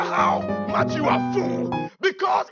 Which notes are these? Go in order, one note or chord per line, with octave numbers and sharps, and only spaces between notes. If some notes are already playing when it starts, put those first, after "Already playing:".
Already playing: F3
G2 D#5
D#5
G#3 D5
D#5
B2
D#5
F5
B3 G5
F3
D#3 G#5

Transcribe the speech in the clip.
how much you are full, because